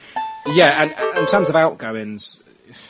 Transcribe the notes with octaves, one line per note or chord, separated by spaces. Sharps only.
A5
B4 B5
D#4
G4 A4 D#5
A4 C5 C#5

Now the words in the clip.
yeah, and, and in terms of outgoings,